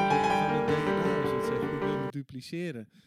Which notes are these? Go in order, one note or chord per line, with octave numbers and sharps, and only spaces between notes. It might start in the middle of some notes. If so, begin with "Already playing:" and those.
Already playing: D3 G3 G5
D3 G#5
G#5
G3 G5
A#3
D3
G3
D3
D3
A#3
D3
G3